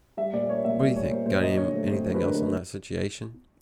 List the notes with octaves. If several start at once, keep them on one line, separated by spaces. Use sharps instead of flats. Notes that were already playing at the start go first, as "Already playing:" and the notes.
G3 E5
A#2 D5
D5
A#3 C#5
A#2 E5
G3 E5
A#2 C#5
A#3 C5
A#2 C5
F#3 D#5
D3 C#5
A3 C5
C4 C5
F#3 C5
B4
D3
A#4
A3 B4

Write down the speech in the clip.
what do you think? Got any anything else on that situation?